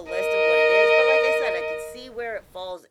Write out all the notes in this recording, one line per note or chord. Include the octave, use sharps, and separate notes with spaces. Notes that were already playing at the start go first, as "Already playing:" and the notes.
A#4 D#5